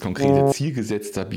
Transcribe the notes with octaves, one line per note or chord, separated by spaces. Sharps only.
C#3